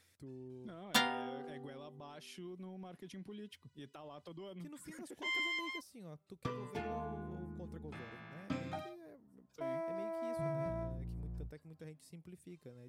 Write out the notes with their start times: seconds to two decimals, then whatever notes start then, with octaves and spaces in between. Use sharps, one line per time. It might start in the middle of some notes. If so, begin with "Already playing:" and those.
0.94 B3 G4 F5 A#5
5.23 C6
6.45 B2 D3 D4 B4 D6
6.75 D#2 D#3 G#3 A3 F4 A4
7.92 A1
8.50 F#2 C3 D#3 E3 C4
8.72 D#5 G5
9.61 E4
10.39 D3 E3
10.65 A#1 F3